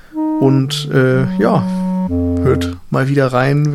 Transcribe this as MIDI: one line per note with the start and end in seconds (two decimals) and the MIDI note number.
0.13 0.58 63
0.60 0.99 50
1.09 2.06 54
2.08 2.72 41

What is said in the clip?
und äh, ja, hört mal wieder rein.